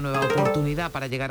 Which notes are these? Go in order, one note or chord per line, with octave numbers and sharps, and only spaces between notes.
G#4
C5
A#4
G3
A4